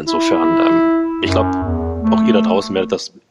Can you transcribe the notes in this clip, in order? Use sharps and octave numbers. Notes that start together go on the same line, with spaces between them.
E4
F#2
E2
A3